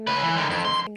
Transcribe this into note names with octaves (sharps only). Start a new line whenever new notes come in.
C#2 B4
E3
D3 D#3
F2
C6